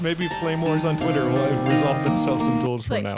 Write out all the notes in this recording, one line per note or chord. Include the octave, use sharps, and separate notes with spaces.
A5
G3 A#5
D#3 A5
C3 F5
G3
D#3 D#5 F5
A#3
A#3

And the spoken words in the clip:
Maybe flame wars on Twitter will resolve themselves in duels like from now.